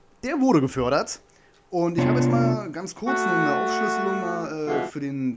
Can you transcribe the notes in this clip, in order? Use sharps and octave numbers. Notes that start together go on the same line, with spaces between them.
C3 B3 D4 F4 C#5
A3 F#4
B2 E3 G3 G#3 F4